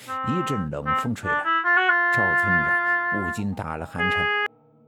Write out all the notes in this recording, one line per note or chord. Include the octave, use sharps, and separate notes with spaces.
C4
C4
D4
E4
F4
F#4
F4
G#4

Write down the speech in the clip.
一阵冷风吹来，赵村长不禁打了寒颤。